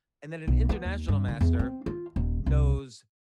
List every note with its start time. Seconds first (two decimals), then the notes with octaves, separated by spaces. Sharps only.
0.48 B1
0.69 B3
0.85 D#2
1.08 G2
1.28 D3
1.41 E2
1.59 C4
1.86 F4
2.16 D#1
2.46 C2